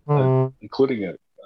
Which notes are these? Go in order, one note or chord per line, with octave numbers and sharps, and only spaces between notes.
D3
C3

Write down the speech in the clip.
uh, including a